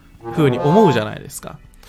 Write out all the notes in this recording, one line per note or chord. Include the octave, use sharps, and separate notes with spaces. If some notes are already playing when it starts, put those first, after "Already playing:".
A#2
F2
B2
F3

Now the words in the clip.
風に思うじゃないですか。